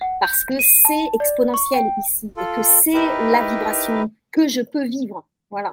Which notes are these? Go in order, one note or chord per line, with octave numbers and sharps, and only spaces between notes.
F#5
G6
D#7
A5
D5
C#6
G5
F4 A4
D#4 E4 G4 A#4 B4